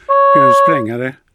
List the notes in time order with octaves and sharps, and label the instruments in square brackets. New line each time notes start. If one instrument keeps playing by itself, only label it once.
[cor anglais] C#5